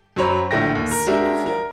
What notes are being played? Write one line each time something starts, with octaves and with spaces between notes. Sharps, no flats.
F#2 F#3 C5 C#5 A#5 B5
A#1 A2 D3 E5 G5 A#6
D#2
A#4
G#3 D4 F#4 G4 A#4 E5
A#4